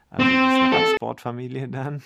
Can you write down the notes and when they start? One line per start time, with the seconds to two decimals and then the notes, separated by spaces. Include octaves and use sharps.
0.19 C4
0.72 A4